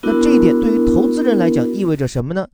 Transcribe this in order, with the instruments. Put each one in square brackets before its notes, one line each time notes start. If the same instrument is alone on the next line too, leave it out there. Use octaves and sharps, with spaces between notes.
[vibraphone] B3 D4 E4 F#4 A#4